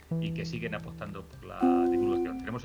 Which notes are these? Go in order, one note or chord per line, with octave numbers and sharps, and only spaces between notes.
E3
C4 F4 F#5